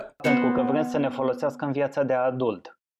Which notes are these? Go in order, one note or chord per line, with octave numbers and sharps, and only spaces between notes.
B3 F#4 C5 C#5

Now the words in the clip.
pentru că vrem să ne folosească în viața de adult